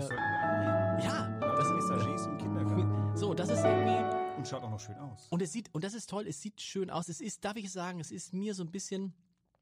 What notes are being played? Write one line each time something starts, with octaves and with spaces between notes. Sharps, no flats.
A6
E3 G#5 G#6
G#2 E5 E6
F#3 E5 E6
A2
A2
A3 D5 D6
F#3
A2
E3
G#2
G#2
G#3
E3
G#2
D5
E5
A3 F#4 F#5